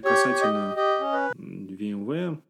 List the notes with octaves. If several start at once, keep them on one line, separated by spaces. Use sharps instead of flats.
G4 C#5
G4
D#5
G4
G4 D#5
C#4
B4